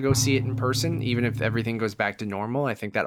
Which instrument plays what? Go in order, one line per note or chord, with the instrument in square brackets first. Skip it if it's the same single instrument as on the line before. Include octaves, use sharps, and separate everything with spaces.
[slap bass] D2 A2 C#3 C4